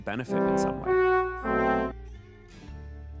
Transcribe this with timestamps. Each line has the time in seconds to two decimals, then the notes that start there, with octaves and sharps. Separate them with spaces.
0.27 C3 E3 G3 C4
0.86 F#4
1.43 B2 F#3 A3 C4